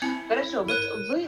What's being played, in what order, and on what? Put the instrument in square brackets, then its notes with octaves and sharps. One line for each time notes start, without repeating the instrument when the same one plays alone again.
[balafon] C4 G#5 [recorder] E4 [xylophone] C#7
[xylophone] A#4 C#5 F#6 [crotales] D#7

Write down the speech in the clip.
Хорошо, вот вы